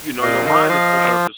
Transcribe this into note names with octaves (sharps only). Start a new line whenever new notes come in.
A#2 D#5 F5
D#3 D#5 F5
F3 D#5 F5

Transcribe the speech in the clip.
you know your mind is open up to